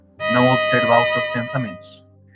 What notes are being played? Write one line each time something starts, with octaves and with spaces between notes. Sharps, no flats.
D#5 B5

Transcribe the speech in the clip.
Não observar os seus pensamentos.